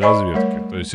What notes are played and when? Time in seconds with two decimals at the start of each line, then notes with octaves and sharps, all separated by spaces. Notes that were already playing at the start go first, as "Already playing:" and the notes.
0.01 C5 D5 D#5 G#5 B5 C#6
0.34 G3 A3 A#4 C#5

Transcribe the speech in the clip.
разведки. То есть